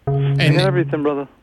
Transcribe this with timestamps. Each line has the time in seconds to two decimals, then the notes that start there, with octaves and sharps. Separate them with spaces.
0.07 C#3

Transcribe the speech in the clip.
I And got everything, brother.